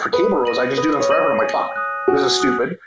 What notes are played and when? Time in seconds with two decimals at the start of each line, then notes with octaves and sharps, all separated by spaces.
0.13 B4 D#6
0.45 A#6 D#7 F#7
0.77 B4 D#6
1.00 C#5
1.10 A#6 D#7 F#7
1.42 G#5
1.76 D#6 F#6
2.08 F#4 G#5
2.40 D#6 F#6